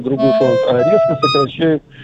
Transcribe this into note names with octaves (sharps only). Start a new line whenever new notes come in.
A3
C5
E5
D#6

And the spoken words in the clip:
другой фронт, а резко сокращаем